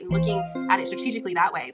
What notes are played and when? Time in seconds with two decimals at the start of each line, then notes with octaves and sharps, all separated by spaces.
0.09 A#1 E3 C5
0.29 D#5 F5
0.55 C4 F4 C5